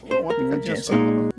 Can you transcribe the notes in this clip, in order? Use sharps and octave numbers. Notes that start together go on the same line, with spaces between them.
C5
A#4
A#2 G#3 D#4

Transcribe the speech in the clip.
Uma picadinha só, tá bom.